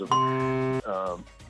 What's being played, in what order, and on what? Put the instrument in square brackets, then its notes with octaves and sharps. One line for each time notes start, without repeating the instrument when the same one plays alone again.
[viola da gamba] C3 [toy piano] C6